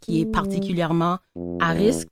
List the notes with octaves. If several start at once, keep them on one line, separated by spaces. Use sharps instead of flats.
A3
G3
F2
E2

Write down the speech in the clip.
qui est particulièrement à risque